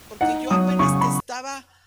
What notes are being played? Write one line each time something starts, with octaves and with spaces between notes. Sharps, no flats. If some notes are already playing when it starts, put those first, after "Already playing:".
D#4 F#5
F#3 D#6
C#3 C#6
B5